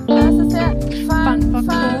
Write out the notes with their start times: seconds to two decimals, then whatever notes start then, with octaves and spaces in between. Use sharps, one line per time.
0.08 A#3 D4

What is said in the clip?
Das ist der Fun, Fun Faktor.